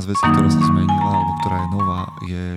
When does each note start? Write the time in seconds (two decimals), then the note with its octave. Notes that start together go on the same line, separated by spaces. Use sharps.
0.15 C#6
0.23 F#2 D#3 F#3 A#3 D#4 D#6
0.61 C#6
0.89 G#5
1.01 A#5
1.14 A#5
1.20 G#5
1.40 A#5
1.59 C6
1.80 C#6
1.98 C6